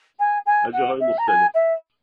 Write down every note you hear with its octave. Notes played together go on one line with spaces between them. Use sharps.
G#5
G#5
F#5
E5
A#5
G#5
E5